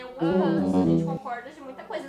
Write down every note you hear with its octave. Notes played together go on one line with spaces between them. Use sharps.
E3
F#3 G3
E3
F#2
F#2
E2 E3